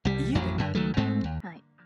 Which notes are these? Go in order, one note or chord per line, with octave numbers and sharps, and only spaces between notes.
C2 G3
A1 F2 F#3
F#2 D3
C#2 D#3 F#3 A3
G#2 G#3 A3 C4
D#2